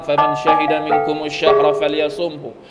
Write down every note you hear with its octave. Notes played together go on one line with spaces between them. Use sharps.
D#5 F#5 A5 D6
D#4 D5 G5 G#5 D6 E6
F5
A4 B4 F5 G5
G4 G#4 D5 E5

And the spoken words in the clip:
فمن شهد منكم الشهر فليصمه